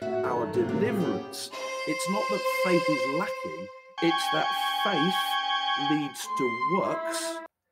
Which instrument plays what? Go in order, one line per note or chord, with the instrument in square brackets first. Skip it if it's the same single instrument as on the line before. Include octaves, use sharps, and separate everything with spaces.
[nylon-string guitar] F#4 E5
F#2 D#3 A4
G#2 C3 E3 C4 F4
C3 F#3 A#3 C4 F4 G4
F4 G4 G#4
B3 C#4 G4
[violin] C5 C6
[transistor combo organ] G5 G#5 C#6
[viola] C6
E4